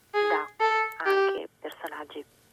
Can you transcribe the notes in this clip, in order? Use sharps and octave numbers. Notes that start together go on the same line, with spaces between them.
G#4
A4
G4